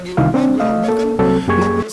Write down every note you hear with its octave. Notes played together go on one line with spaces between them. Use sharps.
C2 D3 D#3 D#4 E4 F5
C4 D4
A3 D#5 F5
A#3 A4
C2 F#3 C4 A4
F#2 A#3 G4 G#4 C#6 G#6